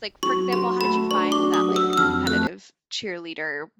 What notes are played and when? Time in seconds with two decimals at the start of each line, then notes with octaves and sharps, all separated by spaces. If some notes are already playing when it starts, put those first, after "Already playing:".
0.23 F#3 C#6
0.53 F#4 C6
0.81 A3 B5
1.11 D4 C#6
1.32 D6
1.40 F#3
1.54 D#6
1.69 F#4
1.76 E6
1.93 E6
1.97 F2 F6
2.27 A3 F#6